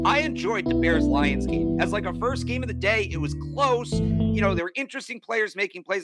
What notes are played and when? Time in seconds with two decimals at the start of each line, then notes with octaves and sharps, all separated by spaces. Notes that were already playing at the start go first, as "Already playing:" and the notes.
Already playing: D2 D3 B3 E4
0.66 B1 B2 B3 E4
0.93 A3 D4
1.20 G3 B3
1.48 G1 G2 E3 B3 E4
2.29 E2 B2
3.11 D2 D3
3.92 G1 G2 E3 A3
4.20 A3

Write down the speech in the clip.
I enjoyed the Bears Lions game. As like a first game of the day, it was close. You know, there were interesting players making plays.